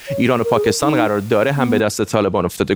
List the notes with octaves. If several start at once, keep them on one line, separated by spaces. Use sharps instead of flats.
C#5
A#4
G#4
A#4
D#4
B3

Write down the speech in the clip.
ایران و پاکستان قرار داره هم به دست طالبان افتاده.